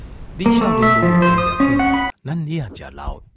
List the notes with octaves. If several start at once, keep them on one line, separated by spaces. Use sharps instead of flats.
A#3
A3
E5
F3
C5
D#6
C#4
F#5
B5